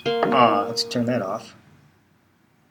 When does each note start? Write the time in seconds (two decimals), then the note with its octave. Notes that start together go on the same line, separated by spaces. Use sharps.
0.06 A#3 C6